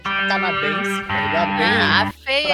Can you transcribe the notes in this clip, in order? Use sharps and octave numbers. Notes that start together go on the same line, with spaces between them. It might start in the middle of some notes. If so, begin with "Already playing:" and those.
G3
G2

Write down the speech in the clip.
tipo, canadense, tá ligado? Bem. Ah, a feia